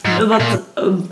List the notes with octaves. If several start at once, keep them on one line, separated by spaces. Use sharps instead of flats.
G#2
A#2